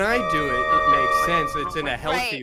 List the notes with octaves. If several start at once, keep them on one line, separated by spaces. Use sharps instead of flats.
D#2 D#5 D6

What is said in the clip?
I do it, it makes like, sense. It's in a healthy